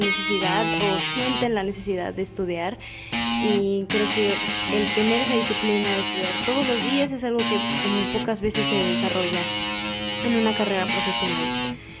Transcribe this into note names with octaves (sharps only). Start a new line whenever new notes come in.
D#4
E3
E3
D#3
B2
A#2
F#2
G#2
G#2
G#2
F#2
G#2
A#2
A#2
G#2
G#2
G#2
G#2
G#2
F#2
A#2
C#3
B2
C#3
A#2
G#2
G#2
A#2
B2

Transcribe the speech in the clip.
necesidad o sienten la necesidad de estudiar y creo que el tener esa disciplina de estudiar todos los días es algo que eh, pocas veces se desarrolla en una carrera profesional.